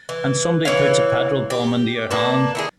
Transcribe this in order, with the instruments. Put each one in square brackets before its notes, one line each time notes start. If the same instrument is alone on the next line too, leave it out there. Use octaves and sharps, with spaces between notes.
[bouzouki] E3
E3 C#5 F5
G4
A#3 D4 B4 A5
D#3 E4 G#4